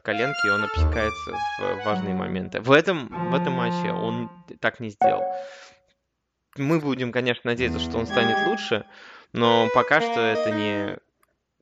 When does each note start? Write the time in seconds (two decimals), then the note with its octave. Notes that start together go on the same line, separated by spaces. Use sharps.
0.12 F5
0.33 F6
0.58 A4
0.76 D#2
0.93 D6
1.32 G#5
1.59 B4
1.78 F#5
1.92 F#3
3.12 F3
5.02 C#5 F#5
7.56 E2
8.09 G#3 G4 G#6
9.44 B4
10.00 A#3
10.35 D#5
10.51 D#4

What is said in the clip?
коленки, и он обсекается в важные моменты. В этом, в этом матче он так не сделал. Мы будем, конечно, надеяться, что он станет лучше, но пока что это не,